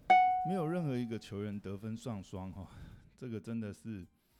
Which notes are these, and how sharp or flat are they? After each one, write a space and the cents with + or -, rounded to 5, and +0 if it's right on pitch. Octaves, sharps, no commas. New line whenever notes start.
F#5 -5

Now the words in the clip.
没有任何一个球员得分上双哈。这个真的是，